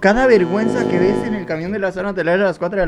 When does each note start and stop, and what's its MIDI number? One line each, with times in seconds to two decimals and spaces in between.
0.12 1.58 47
0.61 1.32 32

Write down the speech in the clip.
Cada vergüenza que ves en el camión de la zona hotelera a las 4 de